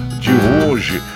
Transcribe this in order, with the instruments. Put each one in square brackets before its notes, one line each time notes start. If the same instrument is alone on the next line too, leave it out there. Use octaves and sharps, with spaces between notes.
[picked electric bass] G#2 [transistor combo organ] F#3 G4